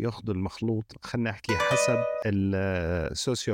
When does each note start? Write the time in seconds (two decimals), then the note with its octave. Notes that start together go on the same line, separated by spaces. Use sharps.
1.49 B4
1.60 D5
1.71 D#5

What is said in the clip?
يأخذوا المخلوط خلينا نحكي حسب ال